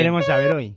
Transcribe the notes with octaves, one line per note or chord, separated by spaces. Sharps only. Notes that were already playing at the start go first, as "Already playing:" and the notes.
C#5